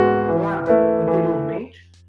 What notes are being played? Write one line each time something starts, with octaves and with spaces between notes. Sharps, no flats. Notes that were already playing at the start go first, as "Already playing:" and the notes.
Already playing: G#2 G#3 B3 F#4
E3
A3 E4 B4
E3